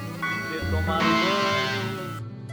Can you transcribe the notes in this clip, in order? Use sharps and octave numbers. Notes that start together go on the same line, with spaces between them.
C#6 F#6 B6
F2
F#3 E6 B6
C3 A3 E4 C5 C6 C#6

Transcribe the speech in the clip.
de tomar um banho